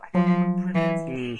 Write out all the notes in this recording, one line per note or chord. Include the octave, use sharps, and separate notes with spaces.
F3 F#3
E3